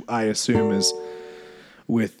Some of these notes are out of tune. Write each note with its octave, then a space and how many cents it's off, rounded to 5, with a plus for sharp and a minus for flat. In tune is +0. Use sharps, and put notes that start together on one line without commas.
F#4 -5 A4 +40 D5 -15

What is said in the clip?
I assume is with